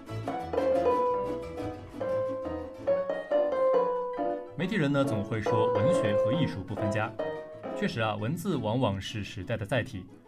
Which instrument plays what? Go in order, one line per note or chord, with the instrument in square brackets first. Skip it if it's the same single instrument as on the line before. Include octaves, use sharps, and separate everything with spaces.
[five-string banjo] E3 F#5
B4
C5
G#3 C#4 F4
B4
G3
B3 D#4
G3 C5
B3 D#4
F#3 C#5
D#5
B3 D4 F4 D5
C5
F#3 B4
B3 D4 F4
F#3
A3 C#4 E4
F#3 B4
C5
A3 C#4 E4
C5
D#3
G#3 C4 E4
D#3 D#5
G#3 C4 E4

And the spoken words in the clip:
媒体人呢总会说文学和艺术不分家，确实啊，文字往往是时代的载体。